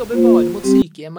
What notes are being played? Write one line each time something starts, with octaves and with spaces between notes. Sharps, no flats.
A#3 F4 C5
G3 C4 G4